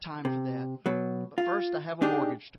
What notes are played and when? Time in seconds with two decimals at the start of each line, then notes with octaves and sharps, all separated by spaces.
0.25 C3
0.86 B2 F#3
1.38 F4
2.02 D4 D#4 G4 G#4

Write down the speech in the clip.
time for that, but first I have a mortgage to